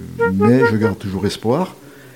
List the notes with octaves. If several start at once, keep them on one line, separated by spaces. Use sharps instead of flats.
A#4
G#4
A#4
A#4